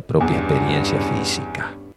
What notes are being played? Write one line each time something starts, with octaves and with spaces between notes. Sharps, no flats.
E2 G2 B3 C#4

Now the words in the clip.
propia experiencia física.